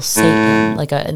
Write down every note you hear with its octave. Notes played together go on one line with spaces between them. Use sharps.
A2